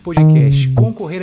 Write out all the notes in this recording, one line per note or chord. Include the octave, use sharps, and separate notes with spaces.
D#3
C#3
C3
A#2